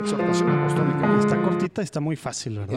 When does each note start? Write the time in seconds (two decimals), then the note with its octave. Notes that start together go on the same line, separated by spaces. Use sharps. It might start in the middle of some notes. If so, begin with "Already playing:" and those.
Already playing: G#3
0.19 F3
0.47 D3
0.76 D3
1.03 G#3
1.31 F3